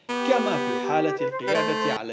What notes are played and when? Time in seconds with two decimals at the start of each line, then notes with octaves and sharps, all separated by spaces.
0.09 B3 G4
0.82 G4
1.19 B4
1.30 C5
1.41 B4
1.47 G3 D5
1.54 A3 C5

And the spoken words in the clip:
كما في حالة القيادة على